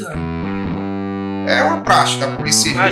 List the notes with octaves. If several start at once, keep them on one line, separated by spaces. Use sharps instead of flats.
E2
G2
E2
G2
B2
B2
A2
A2
B2